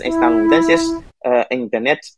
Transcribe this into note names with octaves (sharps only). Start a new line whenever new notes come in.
E4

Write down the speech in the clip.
estadounidenses eh, en Internet